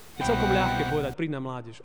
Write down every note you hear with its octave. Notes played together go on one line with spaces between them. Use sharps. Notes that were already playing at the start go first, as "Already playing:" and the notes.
C2 B2 C4 E4 F#5 G5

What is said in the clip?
je celkom ľahké povedať, príď na mládež.